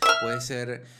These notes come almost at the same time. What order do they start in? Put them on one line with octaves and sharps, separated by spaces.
E6 E5 F6